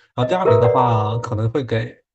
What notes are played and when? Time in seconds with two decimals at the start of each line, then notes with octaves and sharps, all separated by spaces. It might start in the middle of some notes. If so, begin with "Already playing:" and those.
0.23 D#5
0.45 G4 A#4 B4 E5 A#5 D#6
0.60 B4 C#5 D5 F#5
0.78 A#5